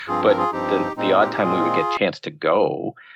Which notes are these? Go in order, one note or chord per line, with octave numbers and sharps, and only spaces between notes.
G2 F3 C4 F4 G#4
A#4
F4 G#4
G2 F3 C4 D#4 G4
A#2 G#3 C4 D#4
D#4 G4
G4
A#2 G#3 C4 F4 G#4